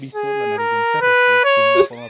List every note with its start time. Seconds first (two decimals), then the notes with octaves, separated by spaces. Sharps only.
0.15 G#4
0.58 A#4
1.01 B4
1.44 C#5